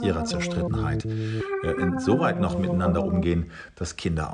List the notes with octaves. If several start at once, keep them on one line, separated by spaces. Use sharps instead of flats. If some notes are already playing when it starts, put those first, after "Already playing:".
Already playing: A#3
F3
A2
A2
G4
C4
F3
F3
G3